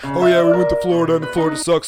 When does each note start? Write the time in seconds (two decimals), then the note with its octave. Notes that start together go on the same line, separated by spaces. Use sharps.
0.03 C#3
0.22 E5
0.39 D5
0.53 A#4
0.92 B2
1.22 B4
1.38 D#4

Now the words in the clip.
Oh yeah, we went to Florida and Florida sucks.